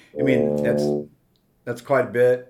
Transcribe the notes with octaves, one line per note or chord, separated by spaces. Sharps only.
D2